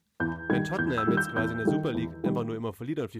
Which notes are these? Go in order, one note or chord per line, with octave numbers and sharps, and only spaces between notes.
E2 G6
D#3 G3 G#6
E2 G6
E6
D#3 G3
G6
E2 G6
D#3 G3
E2
D#3 G3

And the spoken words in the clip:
Wenn Tottenham jetzt quasi in der Super League einfach nur immer verliert und auf die